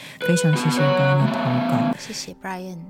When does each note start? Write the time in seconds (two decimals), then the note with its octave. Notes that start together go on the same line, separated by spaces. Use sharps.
0.22 B4
0.54 B3 F#4
0.77 F#4 C#5
1.21 A3 B3